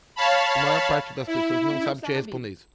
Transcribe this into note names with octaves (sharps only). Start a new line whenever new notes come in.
C#5 F5 A5 B5
E4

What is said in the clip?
A maior parte das pessoas não, sabe, te responder isso.